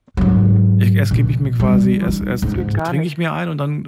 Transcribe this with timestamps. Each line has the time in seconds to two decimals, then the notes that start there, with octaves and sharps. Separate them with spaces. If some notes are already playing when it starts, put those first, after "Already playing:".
0.17 G#2 F#3
1.11 A#2
1.60 G3
2.08 D#4
2.42 G#2